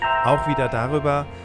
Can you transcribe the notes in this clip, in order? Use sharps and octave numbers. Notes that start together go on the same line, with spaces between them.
C5 E5 G5 A#5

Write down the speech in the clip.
auch wieder darüber,